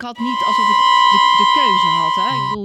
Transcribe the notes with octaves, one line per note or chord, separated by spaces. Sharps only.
B5 C6